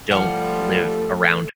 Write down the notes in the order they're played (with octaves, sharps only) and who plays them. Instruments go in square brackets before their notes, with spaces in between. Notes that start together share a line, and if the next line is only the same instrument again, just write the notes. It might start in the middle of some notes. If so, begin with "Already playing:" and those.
[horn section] F3 G3 [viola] A3 [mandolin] F#5 F6